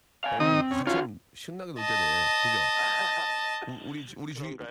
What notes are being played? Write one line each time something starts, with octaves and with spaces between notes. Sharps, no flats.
F5 G#5
D#3 C4 D#4 D#6
C#4
C#4 D#4 F4 F#4
D#5 A5